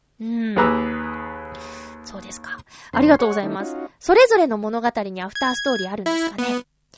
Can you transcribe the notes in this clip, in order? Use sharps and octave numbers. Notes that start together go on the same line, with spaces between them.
D#2 G#4 B4 A#5 D6 E6
F2 D3 C4 C6
G#4 C#5 F#5 C#6
D#3 A3 C#4 D#4 E4
C#4 D#4 F4 F#4
G#6
E4
B3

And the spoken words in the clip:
うーん。そうですか。ありがとうございます。それぞれの物語にアフターストーリーあるんですかね。